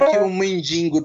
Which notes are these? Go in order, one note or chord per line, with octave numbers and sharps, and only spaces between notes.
C#4
D#4
G#3